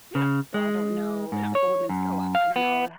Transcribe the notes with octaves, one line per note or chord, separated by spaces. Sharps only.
C#3
G#3
G#2
C#5
F#2
F5
B3